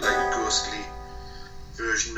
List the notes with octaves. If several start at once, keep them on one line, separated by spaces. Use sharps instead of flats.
B3 G4 C5 C#5 D#5 F#5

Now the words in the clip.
like a ghostly version